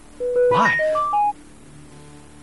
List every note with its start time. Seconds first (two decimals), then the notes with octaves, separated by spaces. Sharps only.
0.20 B4
0.36 B4
0.51 B5
0.65 A#6
0.79 D#5
0.95 D6
1.13 G#5